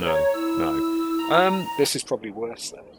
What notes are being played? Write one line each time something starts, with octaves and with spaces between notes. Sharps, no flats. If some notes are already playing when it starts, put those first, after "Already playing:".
C#5 A#5
E4 E6
A#5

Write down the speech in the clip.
No, no. Um, This is probably worse though.